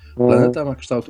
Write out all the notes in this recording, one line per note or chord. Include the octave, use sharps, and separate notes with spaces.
B2